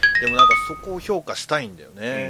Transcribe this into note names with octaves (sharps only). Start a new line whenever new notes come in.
G#6
A#6
E7
D#6
C#7